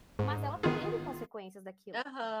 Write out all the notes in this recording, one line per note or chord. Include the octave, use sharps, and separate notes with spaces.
G#2
D#3 B3 F4 G#4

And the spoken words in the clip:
Mas ela teve consequências daquilo.